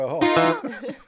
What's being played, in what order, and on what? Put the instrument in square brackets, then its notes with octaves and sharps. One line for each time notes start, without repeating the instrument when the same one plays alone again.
[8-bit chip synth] D#4 F4
[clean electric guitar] E3